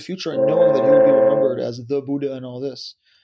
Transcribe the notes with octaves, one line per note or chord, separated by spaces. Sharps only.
A2 C5